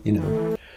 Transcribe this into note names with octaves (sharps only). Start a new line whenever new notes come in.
E3
D#3 A3
E3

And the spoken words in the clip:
You know,